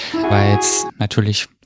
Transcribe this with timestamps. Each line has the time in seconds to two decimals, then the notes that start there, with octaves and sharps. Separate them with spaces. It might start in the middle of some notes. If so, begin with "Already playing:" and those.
0.14 E4
0.23 F#4 G#4
0.52 G#4